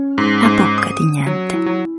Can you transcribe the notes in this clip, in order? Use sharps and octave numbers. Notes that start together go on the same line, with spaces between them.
G#2
G#2
D#6
F#3
F#3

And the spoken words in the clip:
la bocca di niente,